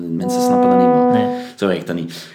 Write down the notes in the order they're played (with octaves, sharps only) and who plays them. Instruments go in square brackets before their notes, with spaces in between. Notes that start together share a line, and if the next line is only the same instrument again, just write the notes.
[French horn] B3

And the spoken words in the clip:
Mensen snappen dat niet, maar Nee. zo werkt dat niet.